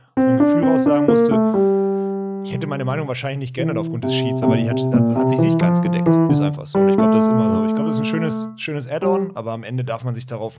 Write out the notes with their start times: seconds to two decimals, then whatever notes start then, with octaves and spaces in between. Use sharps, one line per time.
0.17 C4
0.40 D4
0.62 C4
0.86 D4
1.08 A#3
1.31 A3
1.54 G3
3.58 E3
4.03 C3
4.42 C3
4.47 A#2
4.70 C3
4.94 A#2
5.16 C3
5.38 E3
5.61 F3
5.85 F3
6.06 E3
6.29 D3
6.75 G3
6.98 A3
9.02 G3